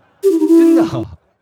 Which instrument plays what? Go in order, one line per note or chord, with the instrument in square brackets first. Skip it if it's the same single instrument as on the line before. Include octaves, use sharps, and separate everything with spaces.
[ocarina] G4
E4
D#4
E4